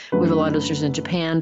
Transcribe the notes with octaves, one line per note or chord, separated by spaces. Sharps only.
F#2 D3 F#3 A3 B4